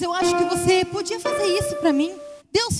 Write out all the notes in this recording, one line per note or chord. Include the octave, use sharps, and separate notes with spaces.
F4
D5